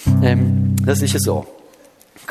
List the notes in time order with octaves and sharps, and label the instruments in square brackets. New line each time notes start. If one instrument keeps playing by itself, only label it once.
[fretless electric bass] G2 C3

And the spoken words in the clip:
Ähm, das ist ja so.